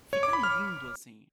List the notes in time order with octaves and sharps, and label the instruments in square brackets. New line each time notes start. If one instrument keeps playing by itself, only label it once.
[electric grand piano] C#5
D6
B5
F6